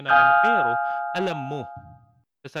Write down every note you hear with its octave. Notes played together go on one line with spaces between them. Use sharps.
F5 G#5 D#6 F6 G6